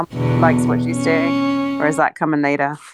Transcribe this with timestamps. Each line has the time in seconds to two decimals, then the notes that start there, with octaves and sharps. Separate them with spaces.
0.14 E2 B2 D3
0.93 C#4